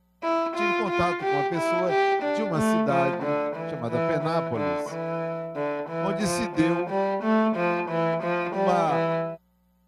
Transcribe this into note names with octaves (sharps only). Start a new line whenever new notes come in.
E4
F4
F4
G4
E4
G4
D4
A3
F3
D3
E3
E3
E3
D3
E3
D3
E3
F3
F3
G3
A3
F3
E3
F3
G3
E3